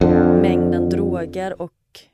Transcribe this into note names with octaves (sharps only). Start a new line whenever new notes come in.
F2 D3